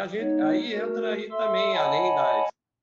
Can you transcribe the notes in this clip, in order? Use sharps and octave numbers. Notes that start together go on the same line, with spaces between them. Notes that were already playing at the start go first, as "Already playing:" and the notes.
G#3 B3 D#4 C#5
A3 F#4 A#4
A4 E5 C6 E6
C#5 D#5 F#5 G#5 A5 B5